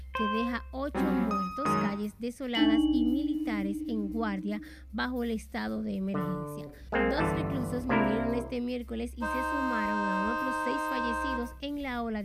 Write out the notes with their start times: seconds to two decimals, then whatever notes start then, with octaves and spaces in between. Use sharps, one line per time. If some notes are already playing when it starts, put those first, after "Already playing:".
0.15 C5
0.94 F#3 G3 C4 C#4
1.31 D#6
1.65 F#2 D#3 G#3 D#6
2.55 D4 D#4 F#7
6.14 D3
6.92 G#3 A#3 C4
7.17 G1 D3 E3 A5
7.89 C3 A#3 D4 E4 A#4
9.21 D#4 C5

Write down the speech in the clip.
que deja ocho muertos, calles desoladas y militares en guardia bajo el estado de emergencia. Dos reclusos murieron este miércoles y se sumaron a otros seis fallecidos en la ola